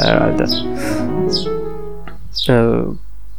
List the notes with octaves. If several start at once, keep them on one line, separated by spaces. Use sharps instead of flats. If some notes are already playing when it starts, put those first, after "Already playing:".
F#2 D#4
G#2
B2
E4
F#4
C#4
G#2
A2 D#4
B2
D#3 F#4
F#3
E3 G#4
A4
G#4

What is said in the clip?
herhalde. Ee,